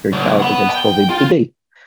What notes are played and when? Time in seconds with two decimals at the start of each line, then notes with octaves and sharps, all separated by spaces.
0.12 C#3 F#3
0.40 F#5 B5
0.70 G5
1.10 F4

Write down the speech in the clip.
your child against COVID today?